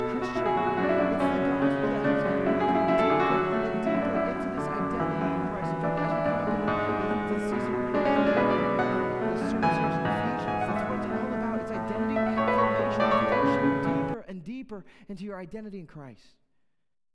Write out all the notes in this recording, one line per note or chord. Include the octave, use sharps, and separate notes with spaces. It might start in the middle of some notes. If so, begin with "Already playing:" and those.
Already playing: B2 A4
B2
F#4
B2 E4
G#4
F#3 F#4
F#4
F#2 F#4
D4
E4
F#2 D4
F#2 C#4
C#3
C#3
G#3
C#3 D4
F#2
F#2 E4
G#4
F#2
E4
F#2 E4
A4
D3 G#4
F#4
F#3
A3
F#3
E4
F#2
D4
F#2 E4
F#2
D3
F#2
E3 E4
F#2
F#2
E3
E3 D4
D4
E3
E4
G#2 D4
G#3
G#2
G#3
G#3
G#3
B2
B2
G#3 D4
C#4
G#3 C#4
D4
B2 B4
D5
F#3
B2 F#5
B2
A3
F#2
E3 G#5
E3
G#2
G#2
G#2 G#5
F#5
G#2
E5
B2
A3
A3
A3
A2
A3
A3 E5
F#5
A2 C#5
B4
A2 C#5
G#3
A2 D5
C#5
A2
B4
C#3
C#3
E3